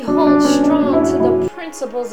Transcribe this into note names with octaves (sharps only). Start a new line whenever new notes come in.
F#3 D4
D4
B3 C#4
D4
F#3 D4
E4
F#4
F#3 E4